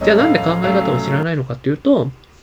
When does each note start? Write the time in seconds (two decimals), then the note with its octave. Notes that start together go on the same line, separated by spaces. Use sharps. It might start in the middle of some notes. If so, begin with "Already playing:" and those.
Already playing: A2 F#3 A3 C#4 C#5 D#5
0.20 A2 F5
0.64 F#3 A3 C#4 F5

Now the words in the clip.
じゃあなんで考え方を知らないのかっていうと、